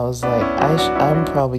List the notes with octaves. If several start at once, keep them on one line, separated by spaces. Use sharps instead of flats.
A2 B3 D4
C#4 E4
F#3 D4 F#4
D4 F#4
B1 C#4 E4
D4 F#4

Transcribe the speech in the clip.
was like I sh- I'm probably